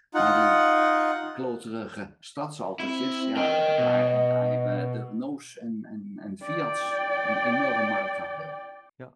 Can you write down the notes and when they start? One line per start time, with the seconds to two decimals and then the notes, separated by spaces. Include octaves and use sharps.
0.14 D#4 F4 F#5
2.80 C4 E4
3.37 A#4 D#5 G5
3.78 B2
6.44 D5 G5